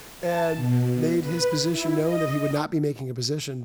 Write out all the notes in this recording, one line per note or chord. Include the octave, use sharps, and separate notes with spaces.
A5
B2
B4
E4
D#5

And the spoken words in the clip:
and made his position known that he would not be making a position.